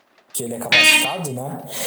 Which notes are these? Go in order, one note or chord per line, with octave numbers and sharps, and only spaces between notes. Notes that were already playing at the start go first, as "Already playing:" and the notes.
D#4